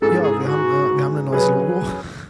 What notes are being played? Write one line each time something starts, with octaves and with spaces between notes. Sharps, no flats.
G#2 E3 G#3 A4
G#4
F#4
F#3 C#4 G#4 B4